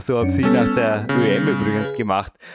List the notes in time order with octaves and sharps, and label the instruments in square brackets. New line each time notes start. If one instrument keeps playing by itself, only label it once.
[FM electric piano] F#2 C#4 D4
[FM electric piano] G3 B3 [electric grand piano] C#4 A4
[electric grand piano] C#3
[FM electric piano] G#4 B4